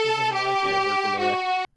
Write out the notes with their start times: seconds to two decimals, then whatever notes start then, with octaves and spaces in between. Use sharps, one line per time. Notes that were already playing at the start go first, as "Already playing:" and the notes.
Already playing: A4
0.34 G4
1.19 F#4